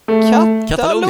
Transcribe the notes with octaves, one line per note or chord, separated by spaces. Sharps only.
A3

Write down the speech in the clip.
Katalonien.